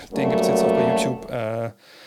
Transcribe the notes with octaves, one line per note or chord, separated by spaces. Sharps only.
F#2 F#3 G3 A3 A#3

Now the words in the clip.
Den gibt es jetzt auch bei YouTube äh,